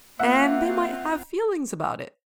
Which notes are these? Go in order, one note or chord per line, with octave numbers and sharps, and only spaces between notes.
A#3 C4 F4 E5 F#5